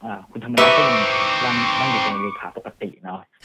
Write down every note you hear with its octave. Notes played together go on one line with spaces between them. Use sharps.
C4 D#4 B4 E5 C#6 D6